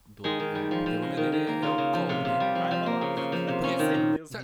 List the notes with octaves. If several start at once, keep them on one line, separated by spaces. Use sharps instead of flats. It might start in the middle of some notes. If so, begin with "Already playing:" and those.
D#3 G#3 G#4
D#3
G3
F3
F3
G#3
D#3
D#3
A#3
C#3 F4
C#3
F3
C3 F4
C3
G3
F3
F3
A#3
C#3
C#3
F3
C3
C#4
D#3
A#2